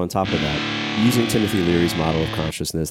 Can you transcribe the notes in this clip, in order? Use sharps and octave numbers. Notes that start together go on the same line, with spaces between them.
A2 D4